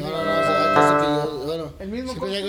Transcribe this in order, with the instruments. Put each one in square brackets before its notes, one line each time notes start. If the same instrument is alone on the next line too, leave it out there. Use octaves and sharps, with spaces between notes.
[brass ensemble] G2 C5 E5
[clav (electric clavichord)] D3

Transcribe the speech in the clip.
No, no, no, da el costo que yo, bueno, ¿El mismo da el costo?